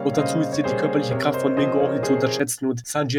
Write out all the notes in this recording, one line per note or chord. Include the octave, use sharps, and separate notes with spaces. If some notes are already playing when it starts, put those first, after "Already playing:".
Already playing: C#3 G3 A#3 A#4 C#5 F5
F5
C#3 C5 D#5
C#5
G3 A#3 G#4 C5
C3 A#4 C#5
C5 D#5
F3 C4 C5 D#5
A#4 C#5
C3 G#4 C5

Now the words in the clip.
Und dazu ist hier die körperliche Kraft von Mingo auch nicht zu unterschätzen und Sanji